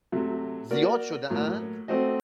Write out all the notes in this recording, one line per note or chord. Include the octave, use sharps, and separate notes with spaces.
C3 F#3 A3
A#3 F#4 A#4 D5
A2 F#3 A#3
A3 C4 F#4 C5 D#5